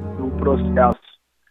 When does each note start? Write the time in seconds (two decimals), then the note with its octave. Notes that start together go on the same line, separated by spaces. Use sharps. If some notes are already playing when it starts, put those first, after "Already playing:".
Already playing: F#2 D#3 G#3
0.26 D#2 D3 F#3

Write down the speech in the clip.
do processo